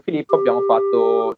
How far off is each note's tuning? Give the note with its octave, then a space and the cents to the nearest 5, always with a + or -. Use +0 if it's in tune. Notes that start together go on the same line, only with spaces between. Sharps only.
G4 +15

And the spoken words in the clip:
Filippo abbiamo fatto,